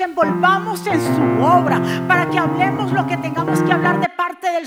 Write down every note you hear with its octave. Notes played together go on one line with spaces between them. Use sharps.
G3
F3
A#2
C3
A#2
C3
C3
F3
D#3
D#3
C#3
C3
C3
C#3
D#3
D#3
F3
F3
G3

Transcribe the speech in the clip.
envolvamos en su obra, para que hablemos lo que tengamos que hablar de parte del